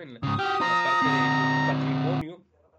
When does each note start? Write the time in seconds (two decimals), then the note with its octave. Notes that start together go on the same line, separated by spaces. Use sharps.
0.23 G#2 C#3 D#6
0.39 F#4 G4 F6 G6
0.61 F4 C5 A#5
1.02 D3 C4